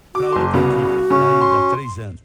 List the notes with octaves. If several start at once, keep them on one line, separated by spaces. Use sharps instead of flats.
F#4 D6
F#1 C6
C2 C#3 B3 F#4
C#3 C#4
C6